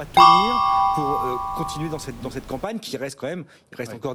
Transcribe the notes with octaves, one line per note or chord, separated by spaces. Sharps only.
G5 B5 C#6 D6